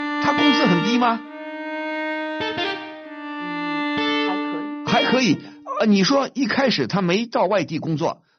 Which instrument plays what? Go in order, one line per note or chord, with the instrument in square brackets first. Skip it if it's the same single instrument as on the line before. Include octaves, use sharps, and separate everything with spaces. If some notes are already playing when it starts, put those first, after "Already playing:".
Already playing: [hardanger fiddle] D4
[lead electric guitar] A#4
[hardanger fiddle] D#4
[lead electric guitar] A4
F4
G4
[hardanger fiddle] D4
[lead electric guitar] A4
A#4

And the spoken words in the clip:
他工资很低吗？嗯还可以，还可以。呃，你说一开始他没到外地工作，